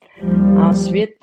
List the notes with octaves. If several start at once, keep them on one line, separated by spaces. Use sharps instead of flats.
D#2 F3 G3